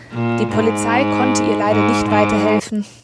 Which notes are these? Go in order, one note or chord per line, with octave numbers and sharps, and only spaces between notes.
A#2
G#2
G#2
G#2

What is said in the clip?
Die Polizei konnte ihr leider nicht weiterhelfen,